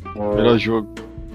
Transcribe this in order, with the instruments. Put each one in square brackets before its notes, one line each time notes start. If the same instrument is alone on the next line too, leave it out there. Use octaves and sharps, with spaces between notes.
[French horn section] G#2